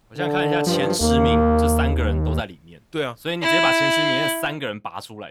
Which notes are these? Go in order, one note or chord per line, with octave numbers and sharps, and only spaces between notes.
D3
G2 F3
D#2 A#3
E4